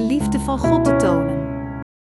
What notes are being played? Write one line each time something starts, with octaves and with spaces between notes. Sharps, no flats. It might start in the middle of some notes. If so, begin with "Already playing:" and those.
Already playing: C#2 E4
C#2
B2 E4
C#4